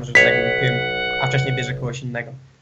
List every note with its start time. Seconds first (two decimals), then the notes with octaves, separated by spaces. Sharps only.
0.15 B1 C#5 F#5 B6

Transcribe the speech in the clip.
rozległym tym, a wcześniej bierze kogoś innego.